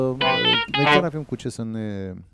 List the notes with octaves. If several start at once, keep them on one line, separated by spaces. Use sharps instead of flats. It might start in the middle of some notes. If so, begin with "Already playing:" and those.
C3 B4
A4
A#4
G#4
D3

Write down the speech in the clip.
uh, noi chiar avem cu ce să ne,